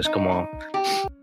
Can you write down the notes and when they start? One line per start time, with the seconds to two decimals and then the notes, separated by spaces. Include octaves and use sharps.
0.05 D#4
0.74 G4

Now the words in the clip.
Es como